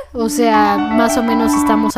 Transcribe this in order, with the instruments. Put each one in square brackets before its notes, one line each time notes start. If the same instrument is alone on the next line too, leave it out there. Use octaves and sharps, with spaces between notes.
[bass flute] D4
[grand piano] C#6
A5
F#5
E5
G5
[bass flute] D4 [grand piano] B5
[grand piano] A5
C#6
B5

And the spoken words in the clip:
o sea, más o menos estamos